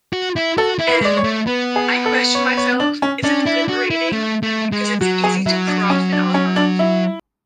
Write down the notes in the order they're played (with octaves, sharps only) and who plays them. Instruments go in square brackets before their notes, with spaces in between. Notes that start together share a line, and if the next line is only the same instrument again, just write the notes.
[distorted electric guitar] F#4
E4
[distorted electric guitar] F#4 [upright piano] A4
[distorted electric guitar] E4
[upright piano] B4
[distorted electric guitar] G#3 [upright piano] D5
[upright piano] C#5
[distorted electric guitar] A3
[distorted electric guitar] B3 [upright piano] B4
[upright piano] G#4
A4
C#5
C#5
D4
C#4
[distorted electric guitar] C#4 [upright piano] D4
[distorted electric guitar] E4
F#4
E4
A3
A3
G#3
[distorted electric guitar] F#3 [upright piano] F#4
[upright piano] G#4
[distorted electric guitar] F#3 [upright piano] E4
[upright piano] D4
C#4
D4
C#4
D4
E4